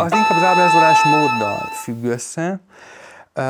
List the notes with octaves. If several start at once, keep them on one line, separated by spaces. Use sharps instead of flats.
A5 E6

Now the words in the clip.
Az inkább az ábrázolás móddal függ össze.